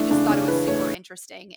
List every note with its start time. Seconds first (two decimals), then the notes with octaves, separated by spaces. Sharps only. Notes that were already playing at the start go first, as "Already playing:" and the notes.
Already playing: E3 A3 D4
0.10 C#3 D4
0.29 C#3 C#4
0.48 E3 B4
0.67 A3 C#5